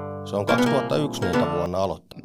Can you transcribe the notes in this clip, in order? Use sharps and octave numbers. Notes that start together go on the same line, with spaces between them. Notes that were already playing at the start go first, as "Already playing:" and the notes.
Already playing: G2 D3
C2 A#2 A#3
B3
A#3
A#3
D2 D3 B3